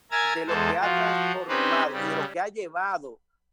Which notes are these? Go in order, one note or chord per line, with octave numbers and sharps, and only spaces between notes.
A#4 E5 G#5 A#5 G#6 A6
E2 G#3 A4 C5
F3 F4 F#4
C4 C#4 D#4 G4 B4 C5
C#3 G3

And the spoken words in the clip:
de lo que ha transformado y de lo que ha llevado